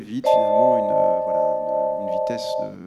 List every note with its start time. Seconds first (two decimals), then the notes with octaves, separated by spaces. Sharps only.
0.24 C5 D5 D#5 A5